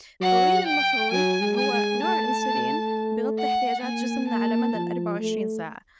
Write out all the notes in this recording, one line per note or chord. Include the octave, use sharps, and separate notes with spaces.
F#3 F#5
G5
F#3 G#5
G#3
G#5
G#3
A3 A5
F#5
A#3 G#5
A#3 A5
F3
A3